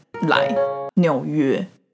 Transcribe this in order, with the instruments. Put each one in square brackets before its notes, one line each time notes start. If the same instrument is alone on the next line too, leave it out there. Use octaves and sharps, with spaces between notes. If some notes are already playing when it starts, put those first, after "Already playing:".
[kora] A#4
C#3
C#4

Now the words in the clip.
来纽约，